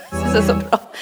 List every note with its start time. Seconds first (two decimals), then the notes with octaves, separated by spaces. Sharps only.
0.11 E2 E3 G3 C#5 G#5 E6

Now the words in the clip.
syns er så bra.